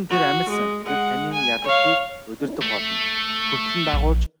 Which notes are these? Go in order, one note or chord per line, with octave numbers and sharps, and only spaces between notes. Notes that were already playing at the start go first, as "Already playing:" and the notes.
F#4
G#3
G#3 F#5
G#5
C#5 F5
A3
A#1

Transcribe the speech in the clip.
нь тэр амилсан. Тэр таны ялалтыг удирдах болно. Хөтлөн дагуулж